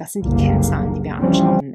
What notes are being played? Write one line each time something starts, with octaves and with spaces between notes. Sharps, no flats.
F#1 C2 D3 A#3
E3 F3 G3 C4 C#4